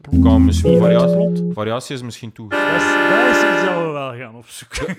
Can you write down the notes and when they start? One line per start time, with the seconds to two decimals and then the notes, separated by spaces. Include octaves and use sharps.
0.13 E2 G#3 C4
0.65 F3 G#4 B4
0.83 D5
2.52 F3 G3 G#3 D4 F4